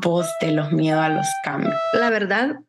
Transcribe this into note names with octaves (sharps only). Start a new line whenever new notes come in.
E5
G5
E5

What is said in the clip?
vos de los miedos a los cambios? La verdad,